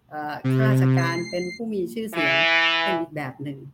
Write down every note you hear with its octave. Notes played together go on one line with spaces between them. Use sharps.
C3
C7
E3